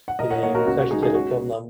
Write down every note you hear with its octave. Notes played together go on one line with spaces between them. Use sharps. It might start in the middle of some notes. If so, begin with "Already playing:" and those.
F#5
A#2 A#4 D#5
C#5 F#5
A#3 C#5 F#5
F#4 A#4
C#2 F#4
F#4
G#3 D#4 G#4
D#4 G#4
C#4 F#4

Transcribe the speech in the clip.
e, birkaç telefondan